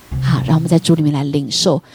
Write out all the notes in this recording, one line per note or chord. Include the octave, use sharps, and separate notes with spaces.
C3 F#3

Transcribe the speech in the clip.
好，让我们在主里面来领受。